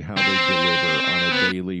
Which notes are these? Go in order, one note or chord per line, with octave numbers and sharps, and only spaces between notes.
C4
B3